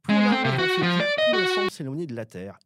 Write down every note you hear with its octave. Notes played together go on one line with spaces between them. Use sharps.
G#3
C4
C3
F#4
F3
D5
D#5
F#4